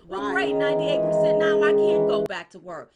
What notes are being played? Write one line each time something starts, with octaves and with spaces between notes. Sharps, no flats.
C#3
D#3
E3
E3 G#3
E3
D#3
C#3
C#3
D#3
E3